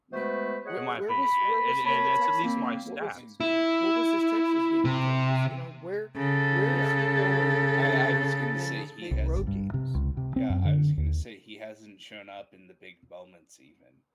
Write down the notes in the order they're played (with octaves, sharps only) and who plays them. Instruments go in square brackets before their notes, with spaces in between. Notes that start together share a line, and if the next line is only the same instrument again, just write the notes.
[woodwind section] G#3 A3 B3 F#4 B4 C5
G#4 C#5 D#5 F#5
B5
A#4 C#5 A5 B5
A#3 C4
[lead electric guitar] E4
C3
[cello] C#3 A4
[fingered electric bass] C2
G1
G2
C3
C#2
C3
C4
F#2
D3
D#2